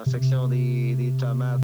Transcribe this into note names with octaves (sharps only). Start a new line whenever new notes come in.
C3